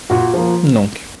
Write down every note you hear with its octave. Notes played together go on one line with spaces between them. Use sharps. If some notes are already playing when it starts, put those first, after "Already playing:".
A#2 F#4
F3 A#3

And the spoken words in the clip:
Donc,